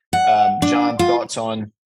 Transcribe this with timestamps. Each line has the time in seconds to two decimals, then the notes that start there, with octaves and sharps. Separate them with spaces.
0.13 F#5
0.62 D4
0.99 F4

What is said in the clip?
Um, John, thoughts on